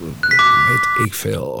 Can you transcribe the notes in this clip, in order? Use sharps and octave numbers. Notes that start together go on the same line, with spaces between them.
F#6
B6
D6